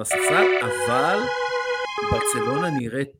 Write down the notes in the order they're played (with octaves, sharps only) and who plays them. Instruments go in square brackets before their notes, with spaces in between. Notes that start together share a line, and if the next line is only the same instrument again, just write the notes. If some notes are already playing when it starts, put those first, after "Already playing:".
[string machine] F#4 B5 [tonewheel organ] D5 E5 F#5
[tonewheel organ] B4 [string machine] G#5 C6
[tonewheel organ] G#4
[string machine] G#5